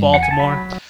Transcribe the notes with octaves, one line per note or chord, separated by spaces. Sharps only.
F#5
G#5
A5
F#3 B5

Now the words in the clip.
Baltimore.